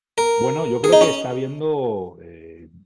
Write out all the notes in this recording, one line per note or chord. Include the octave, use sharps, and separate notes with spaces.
A#4
G#4
D#4
C#4